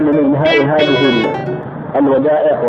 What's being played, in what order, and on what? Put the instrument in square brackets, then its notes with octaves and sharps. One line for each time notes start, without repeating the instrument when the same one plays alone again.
[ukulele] D5
[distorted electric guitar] E4 [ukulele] E5
[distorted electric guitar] F#4 [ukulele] D5
[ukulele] C#5
B4
C#5
B4
A4
G4
F#4